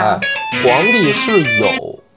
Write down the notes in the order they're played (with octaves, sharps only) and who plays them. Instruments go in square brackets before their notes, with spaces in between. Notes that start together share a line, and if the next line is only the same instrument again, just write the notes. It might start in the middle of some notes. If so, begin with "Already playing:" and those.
[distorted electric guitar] C#5
A5
B2
D#3
B4
G#3
C4
G4
D5
C4